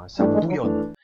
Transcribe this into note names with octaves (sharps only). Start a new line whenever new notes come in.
E3 G3 A3 D4
G#3
F#3
E3 A3 D4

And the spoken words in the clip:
Hein, ça bouillonne.